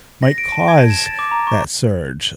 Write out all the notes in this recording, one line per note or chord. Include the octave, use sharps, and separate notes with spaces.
A#6
D7
A5
G#6
E7
A6
D6
A#5
C#6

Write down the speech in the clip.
might cause that surge?